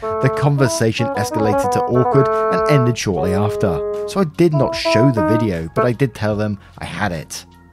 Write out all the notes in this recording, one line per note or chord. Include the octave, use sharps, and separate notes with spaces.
A3
D#4
E4
C#4
B3
D#4
C#4
B3
C#4
B3
A3
B3
A3
F#3
G#3
E4
E4
D#4
A3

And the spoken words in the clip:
The conversation escalated to awkward and ended shortly after. So I did not show the video, but I did tell them I had it.